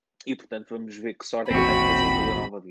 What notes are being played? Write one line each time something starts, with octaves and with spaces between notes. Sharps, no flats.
E1 A1 A#2 C4 F#4 B5